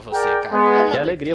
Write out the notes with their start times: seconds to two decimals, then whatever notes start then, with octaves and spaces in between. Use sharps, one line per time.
0.11 G#4 A#4 D5 F#5 G5
0.52 G#3 B3